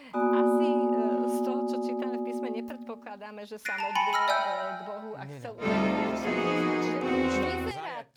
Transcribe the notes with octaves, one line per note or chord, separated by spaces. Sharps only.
A#3 B3 F#4 D5 G#5 D#6
F#6 A6 A#6 C7 D7 D#7
A5 A#5
G5 G#5 B5 C6 A6 C#7
B5 E6 F6 A#6
D5 E5 G5 G#5 E6 G6
D2 C3 G3 D#4 F4 A4
F3 A#3 B3 D#4 F#4 G#4
E2 C4 F#4